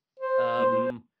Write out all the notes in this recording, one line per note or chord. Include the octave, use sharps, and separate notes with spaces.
C5